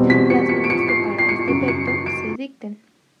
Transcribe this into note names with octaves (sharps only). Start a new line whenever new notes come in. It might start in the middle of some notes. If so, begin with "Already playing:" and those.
Already playing: E2 B2 G3 C4
B6
C#7
C#7
D7
C#7
C7
C7
C#7
F#2 C#3 F#3 D7
C#7
C7
D7